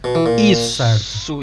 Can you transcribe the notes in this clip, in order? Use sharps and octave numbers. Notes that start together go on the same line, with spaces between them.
B2
E3
A#2